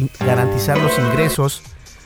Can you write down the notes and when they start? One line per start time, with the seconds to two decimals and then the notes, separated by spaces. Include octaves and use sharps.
0.21 G2
0.75 A3 F#4 B4 C5 E5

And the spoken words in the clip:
garantizar los ingresos